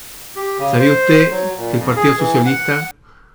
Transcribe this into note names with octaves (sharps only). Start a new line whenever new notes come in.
G4
C#3
C5
F#3
A#2
F2
G#4
E3
F#5